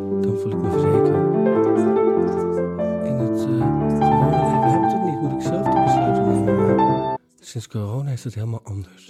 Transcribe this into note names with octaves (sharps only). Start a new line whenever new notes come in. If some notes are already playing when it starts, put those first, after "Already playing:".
Already playing: G2 G4
G3
G3
F2
G4
D3 A4
A4
D3 G4
F4
F3 G4
A3
C5
A2 A4
G4
A3 F4
G4
A3 A4
G4
F2 F4
G4
F2 A4
F2 C5
A3 D5
A3
A2
A2
D2
A3
D2 G5
A5
C3
G5
A3 A5
A5
A2 G5
A5
A3 G5
A2
C2
C3
C2 A5
G5
C2 G5
F5
G3
C2
G3 C5
A4
C2 C5
A5
C3